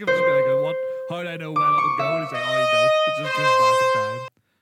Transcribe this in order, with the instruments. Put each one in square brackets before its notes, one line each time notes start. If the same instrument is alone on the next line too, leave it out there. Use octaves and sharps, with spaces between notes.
[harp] C5
D6
C#6
E5
[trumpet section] D#5
C5